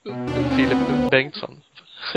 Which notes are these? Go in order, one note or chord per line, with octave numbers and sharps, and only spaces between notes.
B2
D#2 D4
C#4
D#2
C4
D2 B3
D2